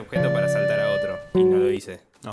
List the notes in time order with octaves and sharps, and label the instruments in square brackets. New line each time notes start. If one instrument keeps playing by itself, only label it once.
[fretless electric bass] C#3 F3 [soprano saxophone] D5
[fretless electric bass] F#3 [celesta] F#4